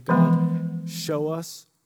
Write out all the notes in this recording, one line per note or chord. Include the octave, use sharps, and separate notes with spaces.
E3 F3 G#3 B3